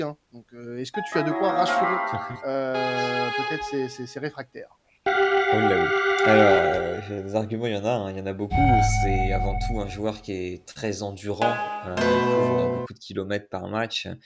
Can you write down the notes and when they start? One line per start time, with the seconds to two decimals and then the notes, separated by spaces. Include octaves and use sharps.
0.94 G#5
1.12 E4 D#5
1.31 F#3
1.48 A#3 D#4 A#5
1.68 A3 C4 A#4 F5
1.83 G4 B5
2.75 G#4
5.06 G4 F5 F#5
8.51 E1 G#2 F#5
11.42 G#3
11.97 B2 A3 B4 C5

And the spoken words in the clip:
Hein, donc, est-ce que tu as de quoi rassurer peut-être ces, ces, ces réfractaires? Oh là oui. Alors, euh, des arguments, il y en a, hein, il y en a beaucoup. C'est avant tout un joueur qui est très endurant. Euh, il couvre beaucoup de kilomètres par match.